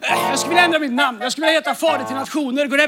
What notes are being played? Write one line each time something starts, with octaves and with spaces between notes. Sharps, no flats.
A#2 F3 A3 A#5
C6
F#5 A#5
F#5 A#5
F5 A5
D#5 F#5
F5 A5
C#5 F5
A2 A3 D#5 F#5